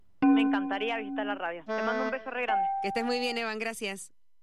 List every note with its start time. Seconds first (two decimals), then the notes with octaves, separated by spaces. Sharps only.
0.22 C#4
1.68 A3
2.48 G5